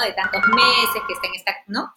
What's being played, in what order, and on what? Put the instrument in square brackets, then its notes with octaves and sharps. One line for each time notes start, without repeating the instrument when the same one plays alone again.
[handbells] F#6
C#7
F6
C6
C#6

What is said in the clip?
De tantos meses, que está, en esta, ¿no?